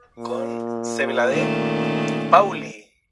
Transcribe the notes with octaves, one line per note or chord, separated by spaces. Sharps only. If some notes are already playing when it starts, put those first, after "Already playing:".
A#2
D#3 A3 C#4